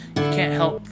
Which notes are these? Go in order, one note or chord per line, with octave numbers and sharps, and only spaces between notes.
D3 E4